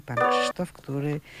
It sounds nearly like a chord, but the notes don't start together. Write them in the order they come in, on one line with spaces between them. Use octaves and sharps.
D5 B3 C#5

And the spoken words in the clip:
pan Krzysztof, który